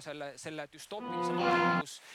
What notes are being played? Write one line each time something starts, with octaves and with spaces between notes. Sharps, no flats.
F3 B3
F2 F#3 F4